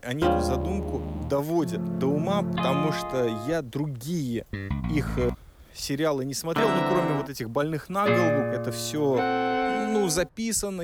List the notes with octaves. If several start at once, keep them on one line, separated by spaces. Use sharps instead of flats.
D#2 F3 G3 G#3 D4 F4 G#4 C#5
G#2 C#3 F3 A3
F4 G#4 D#5
G2
C#2
A#1
A1
B1
D3 E3 G3 C4 E5 A#5
A#2 G#4 D5
C4 A4 F#5